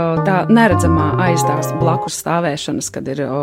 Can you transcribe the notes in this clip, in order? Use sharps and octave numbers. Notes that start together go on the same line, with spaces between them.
D#3 D4
G2 F4
F2
G2 G4
B2
C3 G#4
C5
D#5
D5
C3 B4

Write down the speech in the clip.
tā neredzamā aiz tās blakus stāvēšanas, kad ir